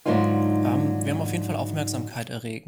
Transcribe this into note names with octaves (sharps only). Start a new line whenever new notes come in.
G#2 D3 F#3 D#4 F4